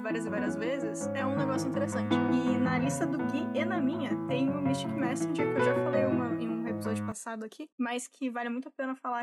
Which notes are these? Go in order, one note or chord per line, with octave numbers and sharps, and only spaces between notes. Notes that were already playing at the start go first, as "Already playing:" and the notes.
Already playing: B3
E3
F#2
B3
E3 C#4
E3
C#4
E3
G#2 C#4
G#2
D#3
E3
G#2
G#2
E3 B3
E3
G#2
E2
C#3
E3
A2 B3
A2
A2
E3
A2
E3
C#3
F#2
C#3
A2
E3
E3
B2 A4
B2 B4
C#5
B2
G#2 D#5
E3
E3
E3
G#2
G#2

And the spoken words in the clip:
várias e várias vezes, é um negócio interessante. E na lista do Gui e na minha, tem o Mystic Messenger, que eu já falei uma, em um episódio passado aqui, mas que vale muito a pena falar a